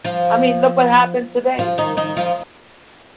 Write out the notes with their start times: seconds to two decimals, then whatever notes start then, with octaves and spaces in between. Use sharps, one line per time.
0.05 F3 F4
1.59 F3 F4
1.78 D#3 D#4
1.97 D#3 D#4
2.17 F3 F4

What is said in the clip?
I mean, look what happened today.